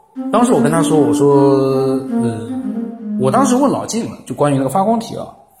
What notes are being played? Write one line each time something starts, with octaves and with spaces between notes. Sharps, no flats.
C4
A#3
A#3
D4
D4
D4
C4
A#3
C4
G#3
A#3
G#3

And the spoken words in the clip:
当时我跟他说，我说，呃，我当时问老晋了，就关于那个发光体啊，